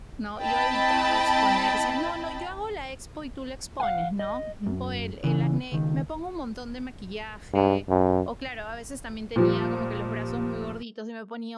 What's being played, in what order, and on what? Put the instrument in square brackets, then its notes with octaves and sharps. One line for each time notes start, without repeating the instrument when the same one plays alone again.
[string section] C4 E4 D#5 G5 A5 B5
[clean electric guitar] F5 F#5 G#5
D#5
F#2
C#3 E3
C#2 D#3
[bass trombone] G2
F#2
[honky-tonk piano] A#2 F3 G3